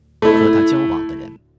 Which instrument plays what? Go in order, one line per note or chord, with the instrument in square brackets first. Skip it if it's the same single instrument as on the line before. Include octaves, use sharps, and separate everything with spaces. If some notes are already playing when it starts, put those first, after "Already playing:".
[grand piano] A3 E4